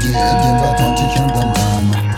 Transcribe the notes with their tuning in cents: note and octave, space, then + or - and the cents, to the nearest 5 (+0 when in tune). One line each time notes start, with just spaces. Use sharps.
A#4 +0 F#5 -40 A#5 +35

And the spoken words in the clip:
Jimba tanjin shandam dama